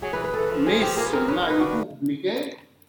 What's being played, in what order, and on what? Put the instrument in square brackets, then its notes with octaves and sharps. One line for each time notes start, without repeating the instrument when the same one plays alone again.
[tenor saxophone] F#3 [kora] G#4
[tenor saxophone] E3 [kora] B4
[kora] B4
[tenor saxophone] E3 [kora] A4
[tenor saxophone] F3
[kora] G#4
G4
[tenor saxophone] A#3 [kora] G#4
[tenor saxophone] B3
[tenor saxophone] C4 [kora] A#4
[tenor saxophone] C#4 [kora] B4
[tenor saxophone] D#4
[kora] B4
[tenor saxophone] D4 [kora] F#4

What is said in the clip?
messo in mani pubbliche